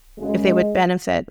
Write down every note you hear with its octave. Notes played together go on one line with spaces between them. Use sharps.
F#2 C#3 G#3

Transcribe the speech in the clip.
if they would benefit